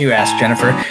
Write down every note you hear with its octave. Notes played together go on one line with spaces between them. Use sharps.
A5
A2 G#5 A#5
F#3 B3 D4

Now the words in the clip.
you asked, Jennifer.